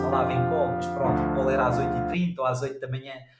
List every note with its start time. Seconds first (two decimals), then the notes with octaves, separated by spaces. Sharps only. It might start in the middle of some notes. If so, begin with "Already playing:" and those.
Already playing: F2 D3 F3 G4
0.13 F4
0.36 F4
1.04 D2 D3 F3
1.73 F4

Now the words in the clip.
falava em call, mas pronto, o call era às 8h30 ou às 8 da manhã.